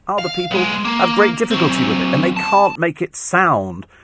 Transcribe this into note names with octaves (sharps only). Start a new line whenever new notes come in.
F5
B1 G#3
A#3
F#3 C4
A5